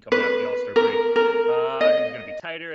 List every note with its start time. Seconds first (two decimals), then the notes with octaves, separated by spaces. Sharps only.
0.12 B4
0.76 A#4
1.16 A#4
1.81 D#5